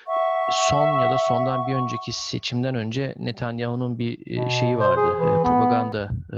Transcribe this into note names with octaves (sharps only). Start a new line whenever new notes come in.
E5 F#5 C#6
B2
C5
G#4
E3
B3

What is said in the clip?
son ya da sondan bir önceki seçimden önce Netanyahu'nun bir şeyi vardı. Propaganda